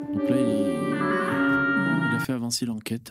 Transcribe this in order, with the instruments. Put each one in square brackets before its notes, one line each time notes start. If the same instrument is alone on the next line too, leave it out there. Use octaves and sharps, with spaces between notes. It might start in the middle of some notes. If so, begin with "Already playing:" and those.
Already playing: [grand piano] D4
[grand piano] C#4 [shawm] G4
[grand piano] F#3
D3
[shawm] D4
[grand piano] F#3 [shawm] E4
[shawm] F#4
G4
[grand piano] C#3 [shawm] A#4
[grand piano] C#3
E3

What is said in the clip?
Donc là il, est- il a fait avancer l'enquête.